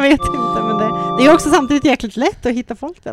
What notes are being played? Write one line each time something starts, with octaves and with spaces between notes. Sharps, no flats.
D3 F3 G3 D6